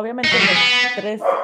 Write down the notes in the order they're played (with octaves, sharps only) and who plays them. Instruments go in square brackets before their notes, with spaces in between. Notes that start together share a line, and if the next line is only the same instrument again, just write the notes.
[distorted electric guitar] D#4
F#3
G3
G#4
B3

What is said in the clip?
Obviamente los tres,